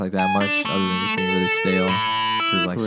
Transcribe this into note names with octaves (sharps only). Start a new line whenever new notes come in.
G#5
D4
A3
A4
A2
E4